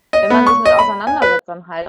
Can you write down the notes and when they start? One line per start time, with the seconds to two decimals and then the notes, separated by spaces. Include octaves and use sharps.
0.13 D#5
0.30 B3
0.47 C#6
0.65 D#5
0.79 B5
1.07 G#5
1.22 B4